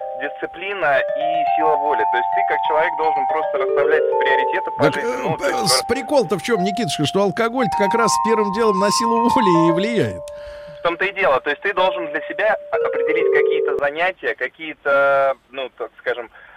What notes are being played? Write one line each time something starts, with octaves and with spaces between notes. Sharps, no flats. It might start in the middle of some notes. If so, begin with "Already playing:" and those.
Already playing: C5 D5 D#5 G5
D5
D#5
F5
F5
G5
A5
A5
A5
G5
F5
G5
A5
A#5
G5
G5
D#5
D5
G4
A4
A#4
C5
A5
A5
G5
F5
G5
A#5
A#5
C6
A#5
C6
A#5
C6
A#5
A#5
A5
C6
D#5
D5
D5
A#4
C5
A#4
A4
G4
A4